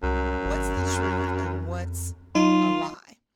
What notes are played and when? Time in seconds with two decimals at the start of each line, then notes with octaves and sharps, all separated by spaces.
0.03 C2 F#2
0.45 G#1
0.76 F2
2.35 F#3 D#4 F4